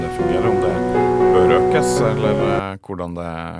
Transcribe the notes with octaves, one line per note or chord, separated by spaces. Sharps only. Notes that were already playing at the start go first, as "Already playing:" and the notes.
Already playing: B2 F#4
F#3 B3 F4
B2 F#4
F#3 B3
B2 G#4
F#3 B3 F#4
B2
F#3 B3
C#3
G#3 C#4
F4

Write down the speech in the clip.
det fungerer. Om det bør økes, eller uh, hvordan det